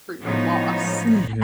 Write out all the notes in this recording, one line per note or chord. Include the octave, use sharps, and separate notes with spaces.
A2 F3 G#3 B3 C#4 D#4